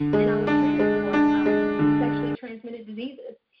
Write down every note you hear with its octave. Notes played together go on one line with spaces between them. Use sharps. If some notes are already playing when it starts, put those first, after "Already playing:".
Already playing: D3
G#3
D4
G#3
D4
G#3
D3